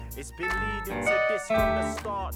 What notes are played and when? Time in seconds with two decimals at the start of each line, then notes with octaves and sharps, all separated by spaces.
0.43 A4
0.90 G2 A#2
1.06 D5 D#5 F#5
1.50 A3 G4 E5